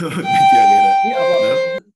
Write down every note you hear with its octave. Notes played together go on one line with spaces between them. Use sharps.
G5
C5